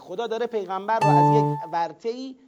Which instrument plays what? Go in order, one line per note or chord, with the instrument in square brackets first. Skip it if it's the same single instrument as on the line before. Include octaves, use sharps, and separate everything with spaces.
[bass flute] D3 [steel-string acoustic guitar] A5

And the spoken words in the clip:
خدا داره پیغمبر رو از یک ورطه‌ای